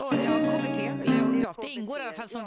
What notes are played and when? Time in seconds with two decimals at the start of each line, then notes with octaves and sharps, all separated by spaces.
0.12 C#3 G3 A#3 C#4
0.28 D#4
0.44 C#4
0.59 C#4
1.07 D#3 G3 A#3 C4